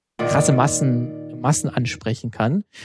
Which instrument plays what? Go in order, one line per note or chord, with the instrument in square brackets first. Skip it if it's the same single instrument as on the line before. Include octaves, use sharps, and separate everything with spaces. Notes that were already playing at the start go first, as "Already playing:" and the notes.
[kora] A#2 D#3 D5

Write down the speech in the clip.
krasse Massen, Massen ansprechen kann.